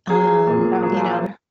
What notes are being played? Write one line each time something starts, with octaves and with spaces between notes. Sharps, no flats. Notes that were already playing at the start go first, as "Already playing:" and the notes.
F#3 G#4
A#2
F#3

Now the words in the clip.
Um, Oh you know,